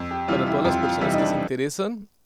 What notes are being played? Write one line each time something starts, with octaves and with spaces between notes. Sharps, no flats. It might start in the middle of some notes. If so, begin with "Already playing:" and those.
Already playing: F2
G4
C3 E3 G3 F4
E4
F2 F4
F4
C3 E3 G3 E4
D#4
D4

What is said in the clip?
para todas las personas que se interesan